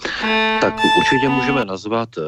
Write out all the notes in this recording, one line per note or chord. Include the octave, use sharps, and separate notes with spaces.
A3
A5
B3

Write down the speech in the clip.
Tak určitě můžeme nazvat